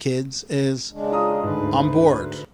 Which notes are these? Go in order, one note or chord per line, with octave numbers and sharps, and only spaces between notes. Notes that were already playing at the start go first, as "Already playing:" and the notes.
C#3 G#3 D4
F4 A#5 D#6
D2 G#2 D3 B4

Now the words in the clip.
kids is, "I'm bored.